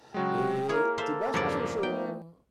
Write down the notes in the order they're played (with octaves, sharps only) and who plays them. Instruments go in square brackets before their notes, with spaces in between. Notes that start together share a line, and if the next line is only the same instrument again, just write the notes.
[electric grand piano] C#3 F#3 G#3 [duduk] F#4 [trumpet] G5
[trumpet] A#3 [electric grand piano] E4 [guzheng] G#4 C#5 [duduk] A#4
[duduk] A4 [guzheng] C5 E5 F5
[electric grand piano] E2 G2 C#3 [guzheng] F3 C#5 D5
[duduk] A3 [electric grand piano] B3 D#4 [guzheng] G5